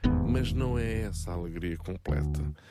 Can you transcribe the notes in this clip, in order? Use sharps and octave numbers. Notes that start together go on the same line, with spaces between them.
E1 D#2 G#2 B3
D2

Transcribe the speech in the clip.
Mas não é essa a alegria completa.